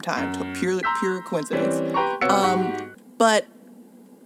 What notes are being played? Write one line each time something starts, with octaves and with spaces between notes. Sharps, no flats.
F#2
A#5 C6 E6 G6 B6
E3 G3 C4 C#4
G4 B4 G5 A#5 C6 C#6
C3 B3 F#4 C#5 E6 C#7
G#2 F#4 G4 C#6 F#6